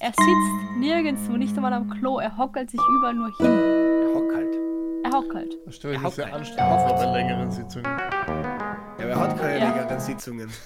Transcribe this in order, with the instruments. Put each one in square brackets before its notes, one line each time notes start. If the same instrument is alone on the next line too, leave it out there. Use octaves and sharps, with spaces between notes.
[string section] G#2 [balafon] G3 D#4 [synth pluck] C6 A#6
[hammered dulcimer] D6
[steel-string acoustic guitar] E4 B4 D#5
[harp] A#3
[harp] B1 F#2 C3 [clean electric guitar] F#5
[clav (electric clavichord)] C#4
F#4
G4
D#2
B3
G#3
[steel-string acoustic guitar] F#3
G#2 D#3 A#3 B3 D#4 F#4
F#4 G#4 A#4 G5
A#3 B3 G#4 E5 F5
C3 E3 G#3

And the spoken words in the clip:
Er sitzt nirgendwo, nicht einmal am Klo. Er hockelt sich überall nur hin. Er hockt halt. Er hockelt. Das stelle ich Er mir sehr halt. Er anstrengend vor bei längeren Sitzungen. Ja, aber er hat keine Ja. längeren Sitzungen.